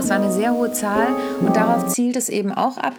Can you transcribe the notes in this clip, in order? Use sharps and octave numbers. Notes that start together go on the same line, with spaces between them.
A3 B3 D#4
C4 G#4 A4 C#5
F3 F#3 C4 D#4 G4 A4